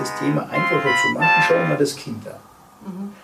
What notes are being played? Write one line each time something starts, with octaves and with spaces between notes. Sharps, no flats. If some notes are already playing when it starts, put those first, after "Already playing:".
Already playing: G#3 B3 D#4
C4 F4 C6
B5
G3 C4 F4 A5